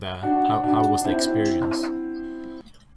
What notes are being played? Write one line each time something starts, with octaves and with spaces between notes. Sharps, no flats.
D4 F#4
D4 F#4
D4
C4 E4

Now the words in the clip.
that. How how was the experience?